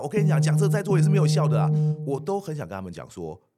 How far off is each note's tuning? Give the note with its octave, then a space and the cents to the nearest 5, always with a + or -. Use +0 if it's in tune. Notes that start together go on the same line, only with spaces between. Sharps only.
D#3 -30
D#3 -35